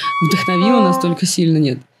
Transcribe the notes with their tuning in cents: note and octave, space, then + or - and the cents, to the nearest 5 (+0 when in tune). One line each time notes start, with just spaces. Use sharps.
C#6 +30
C4 +5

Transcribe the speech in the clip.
вдохновило настолько сильно, нет.